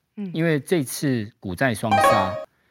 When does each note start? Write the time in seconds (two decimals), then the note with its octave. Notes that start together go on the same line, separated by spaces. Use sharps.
1.91 G5
1.98 D#5
2.04 C#5
2.10 D#5